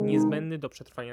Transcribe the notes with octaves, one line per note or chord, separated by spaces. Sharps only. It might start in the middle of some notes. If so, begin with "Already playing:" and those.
Already playing: E2 C3 D#3 G#3
D#4